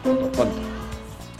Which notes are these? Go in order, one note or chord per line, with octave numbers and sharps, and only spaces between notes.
C4 C5
C5
A3 D#5